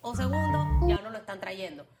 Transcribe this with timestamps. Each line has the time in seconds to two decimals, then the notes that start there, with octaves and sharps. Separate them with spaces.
0.14 F#2
0.33 A#5
0.50 D3
0.70 C2
0.82 F4